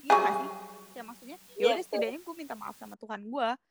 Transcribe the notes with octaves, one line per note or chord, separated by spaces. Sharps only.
F#3 G3 G#4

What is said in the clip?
Iya nggak sih? Kayak maksudnya ya Iya, udah betul. setidaknya gue minta maaf sama Tuhan gue